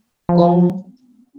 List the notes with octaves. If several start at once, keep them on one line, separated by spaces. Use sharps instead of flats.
F3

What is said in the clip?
con